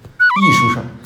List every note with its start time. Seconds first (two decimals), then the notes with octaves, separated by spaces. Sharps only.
0.20 F#6
0.30 B5
0.36 D6
0.41 C#6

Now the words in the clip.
艺术上